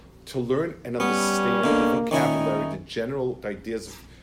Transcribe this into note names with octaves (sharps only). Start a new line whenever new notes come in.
G3 B3 C#4
B2 D3 A#3
A#2 D#3 C#4 D#4 E4